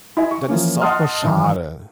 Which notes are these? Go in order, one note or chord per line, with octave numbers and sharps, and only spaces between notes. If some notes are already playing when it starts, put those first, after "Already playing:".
E4 D#5 G#5
C#6
E3 F3 A#3 C#4
D#5 F#5 A5 C6 D#6 F6
F#2 D#3 E3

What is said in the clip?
dann ist es auch mal schade,